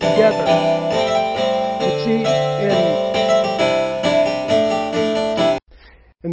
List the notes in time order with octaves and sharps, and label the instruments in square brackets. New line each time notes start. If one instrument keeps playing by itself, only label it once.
[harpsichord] C3 E3 G3 D4 A5
C6
A5
C3 E3 G3 D4 G5
A2 G3 C4 A5
G5
E5
G5
A2 G3 C4
D3 C4
D3 C4 E5
A2 G3 C4
A2 G3 C4 G5
E5
G4
C3 G3 D4 E4
C3 G3 D4 E4
G4
A2 A3 D4
G4
A2 A3 D4
D4
C3 G3 D4 E4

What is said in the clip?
together. We see in in